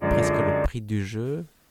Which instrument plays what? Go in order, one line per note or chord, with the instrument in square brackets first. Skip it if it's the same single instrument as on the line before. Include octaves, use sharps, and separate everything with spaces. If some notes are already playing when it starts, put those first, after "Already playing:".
Already playing: [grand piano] F#2 D3 F3 G#3 D5 D#5